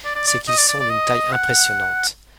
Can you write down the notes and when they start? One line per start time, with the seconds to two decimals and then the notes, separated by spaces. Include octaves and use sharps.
0.05 D5
0.16 D5
0.27 D5
0.48 D#5
0.58 D5
0.68 D5
0.80 D5
0.90 D#5
1.33 F#5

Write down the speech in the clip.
c'est qu'ils sont d'une taille impressionnante.